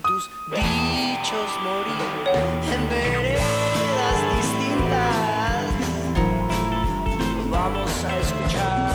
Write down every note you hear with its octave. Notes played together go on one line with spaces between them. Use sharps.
D#6
C#5 F#5
G#4 A#4 A5
B3 C4 F#4 G4
F#1 F3 F#3 D#4 A#4 C#5 A#5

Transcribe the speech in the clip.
tus dichos morir en veredas